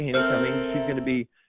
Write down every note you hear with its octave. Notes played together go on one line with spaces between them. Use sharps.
C4 A4 A#4 C5 E5 F6